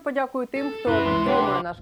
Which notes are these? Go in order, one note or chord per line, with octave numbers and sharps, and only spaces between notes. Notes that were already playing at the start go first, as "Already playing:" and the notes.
A4
F#2 C3 E4 B4 E5 C6
C#2 E3 B3 C6
D4 G4 B4 C#5 F#5 C6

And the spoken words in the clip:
подякую тим, хто підтримує наш